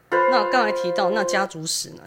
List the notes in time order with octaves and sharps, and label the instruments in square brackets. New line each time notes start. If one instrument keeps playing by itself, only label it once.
[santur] F4 B4 C5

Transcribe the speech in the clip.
那刚才提到那家族史呢？